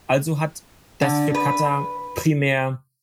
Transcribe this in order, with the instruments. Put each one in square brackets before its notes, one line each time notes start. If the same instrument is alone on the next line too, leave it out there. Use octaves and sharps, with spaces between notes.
[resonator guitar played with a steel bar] D3
B4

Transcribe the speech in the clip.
Also hat das für Katar primär